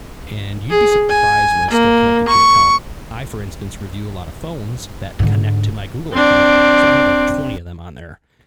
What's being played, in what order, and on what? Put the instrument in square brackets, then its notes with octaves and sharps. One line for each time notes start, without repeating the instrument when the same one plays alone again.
[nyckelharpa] G#4
G#5
A#3
C#6
[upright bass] G#2 D3
[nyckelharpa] C4 D4